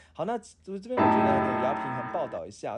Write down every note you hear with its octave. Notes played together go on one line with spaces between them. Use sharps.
F#2 A2 D#4 E4 G4 A5